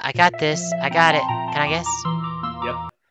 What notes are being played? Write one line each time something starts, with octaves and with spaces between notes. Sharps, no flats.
A#2
E5
F3 E5
E5
C4 G5 A#5
A5 C6
A#2 G5 A#5
A5 C6
E2 A#5 D6
A#5 D6
E3 C6 E6
A#5 D6
A#3 C6 E6
A#5 D6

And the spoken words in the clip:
I got this. I got it. Can I guess? Yep.